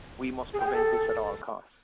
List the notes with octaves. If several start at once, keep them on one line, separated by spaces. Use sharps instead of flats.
G#4
G5
G#4
A4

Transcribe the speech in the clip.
we must prevent this at all costs.